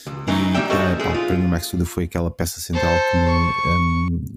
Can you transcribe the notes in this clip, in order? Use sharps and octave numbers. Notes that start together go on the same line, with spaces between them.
C#2
E3 F#3 A3 D#4
D2 F#3 G3 E5 G5
C#4 F#4 A4 C5 C#5 D#5
G#3 A3 C#4
F4
A4 C5
C#6